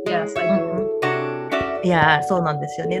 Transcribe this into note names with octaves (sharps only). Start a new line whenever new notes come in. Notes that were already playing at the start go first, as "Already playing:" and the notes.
G#3
C#5 E5
C3 C4 D4 F#4 C#5 F#5
C#4 F#4 D5 E5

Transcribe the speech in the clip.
Yes, I do. Mm-hmm. いやそうなんですよね。